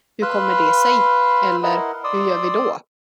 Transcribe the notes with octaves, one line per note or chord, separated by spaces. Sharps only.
B4 F5 B5 C6 E6 F#6
E4 A#4 D#5 F#5
D5 C6 D#6 E6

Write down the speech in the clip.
hur kommer det sig? Eller hur gör vi då?